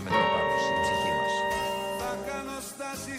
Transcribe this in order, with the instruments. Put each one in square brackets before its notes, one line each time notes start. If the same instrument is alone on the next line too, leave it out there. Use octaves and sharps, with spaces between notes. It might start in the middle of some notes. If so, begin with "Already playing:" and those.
[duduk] G3 [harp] A3 A#4 C#5 [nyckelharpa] A#5